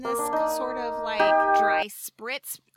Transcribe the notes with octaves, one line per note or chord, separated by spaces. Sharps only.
A#3
D4
D#4
D#4 G4